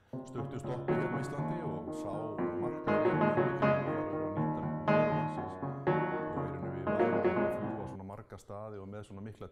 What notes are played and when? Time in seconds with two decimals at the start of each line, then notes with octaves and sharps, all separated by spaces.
0.13 C3
0.38 C#3
0.64 C#2
0.88 D#2 F#3
1.13 C#3
1.38 D#2
1.63 D#2
1.87 D#3
2.13 D#3
2.39 F2
2.62 D#3
2.87 D#3 G#3
3.05 F#3
3.13 D#2
3.21 G#3
3.37 C#3 F#3
3.62 C#3 G#3
3.87 D#3
4.13 D#3
4.37 D#2
4.63 D#2
4.88 D#2 G#3
5.12 D#2
5.37 F#2
5.62 C#3
5.87 D#2 F#3
6.12 D#3
6.36 C#3
6.62 C#2
6.87 D#3 G#3
7.00 F#3 A#3
7.12 F2 G#3
7.25 F#3
7.36 C2 G#3
7.62 C2